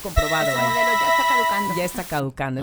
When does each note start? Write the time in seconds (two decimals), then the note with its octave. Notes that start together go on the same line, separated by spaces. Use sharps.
0.16 E5 A#6 B6
0.56 B5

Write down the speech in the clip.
comprobado Ese modelo ya está caducando. Ya está caducando.